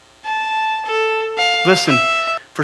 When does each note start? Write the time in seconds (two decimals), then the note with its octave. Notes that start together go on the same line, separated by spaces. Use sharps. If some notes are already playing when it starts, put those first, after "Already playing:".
0.25 A5
0.85 A4
1.38 F5
1.87 E5